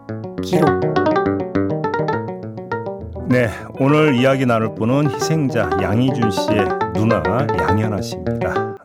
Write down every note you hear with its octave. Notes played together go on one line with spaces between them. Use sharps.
A2
F#3
F#2
D#3 F#3
G4
F#2 F#4
D#3 F#3
G2 F#4
D#4
F#3 G4
G2
F#3
G2
D#3 G3
G2 A4
A#4
D#3 G3
A4
A2 A#4
F#3
A2
F#3
A2 A#4
G3
A2
G3
A2 C5
F#3
A2
F#3
A#2 A#4
C5
G3
A#4
A#2 G4
G3
F#2
D#3 G3
F#2
D#3 G3
G2 G4
A4
D#3 F#3 G4
G2
D#3 F#3
G2 F#4
G4
D3 G3 F#4
G2
D3 G3
F#2 G4
F#3 D4
F#2 D#4
F#4
F#3 G4
A2 A4
F#3
A2 C5
F#3 A#4
A2
A4
F#3 A#4
A2 A4
F#3
A#2
F#3
A#2
F#3
A2 G4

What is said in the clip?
기록 네, 오늘 이야기 나눌 분은 희생자 양희준 씨의 누나 양현아 씨입니다.